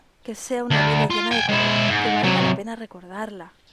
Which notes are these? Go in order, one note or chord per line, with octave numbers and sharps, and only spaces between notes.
D2
F4
G5 G#5
G#3 E4
G#2
C3 F#3